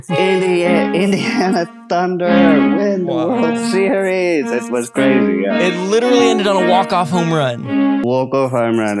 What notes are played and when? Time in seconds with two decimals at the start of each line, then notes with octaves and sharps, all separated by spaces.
0.10 G#4 C#5
0.65 G#3 C#4
1.19 A#3
2.26 G#3 C#4
3.34 A#3
4.42 A#3
4.96 G#3 C#4
5.49 A#3 D#4
6.03 C#4 F#4
6.57 A#3 D#4
7.12 A#3
7.65 G#3 C#4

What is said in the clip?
India, Indiana Thunder win the Wow. World Series. It was crazy, yeah. It literally ended on a walk-off home run. Walk off home run.